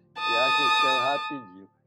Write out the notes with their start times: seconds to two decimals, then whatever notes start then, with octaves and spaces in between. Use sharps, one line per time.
0.19 A5 D#6